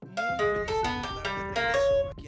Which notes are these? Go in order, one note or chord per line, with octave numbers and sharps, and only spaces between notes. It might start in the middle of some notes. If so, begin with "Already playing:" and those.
F5
G#3
A4
B3
G4
G3
A#3
C#5